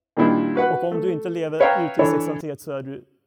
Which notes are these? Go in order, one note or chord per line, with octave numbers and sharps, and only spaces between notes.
A#2 D#3 G3 D4 E4 F4
F#4 B4 F#5
A3
B4 C#5 E5 F5 G5 A#5
E3 D4 E4 A4 C#5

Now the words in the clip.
Och om du inte lever ut din sexualitet så är du